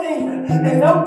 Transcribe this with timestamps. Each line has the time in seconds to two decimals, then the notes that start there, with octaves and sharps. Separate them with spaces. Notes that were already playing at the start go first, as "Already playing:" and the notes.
0.20 C4
0.49 D#3 E3 F#5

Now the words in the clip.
demon and no